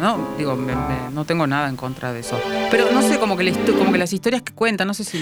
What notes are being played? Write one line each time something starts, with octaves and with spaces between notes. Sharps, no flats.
A2 C#3 G#3 C4 C#5
C#2 A2 D3 G5 E6
A3 G4 B4 D5 G5
G#3 A#3 C4 D4 G4